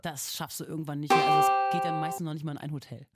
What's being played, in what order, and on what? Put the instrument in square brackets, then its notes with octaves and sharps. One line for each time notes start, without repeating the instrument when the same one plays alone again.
[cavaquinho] G4 C5